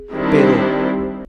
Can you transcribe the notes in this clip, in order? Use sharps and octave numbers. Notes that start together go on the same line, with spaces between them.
D#3 G3 C4 D4 E4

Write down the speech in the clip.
pero